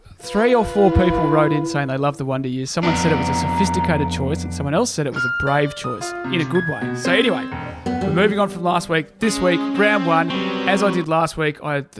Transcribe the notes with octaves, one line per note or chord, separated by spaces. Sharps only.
F4 B4
E4
F2 B3 D4 A#5
F6
D5
D#6
F4
C3
G#6
B2
C4
E1
B3
G3
G#3 C#4
C4
F#3 G3 C4 B4